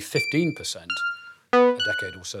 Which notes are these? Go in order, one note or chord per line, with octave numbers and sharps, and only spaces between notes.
D7
F6
B3
F#6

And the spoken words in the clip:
15% a decade or so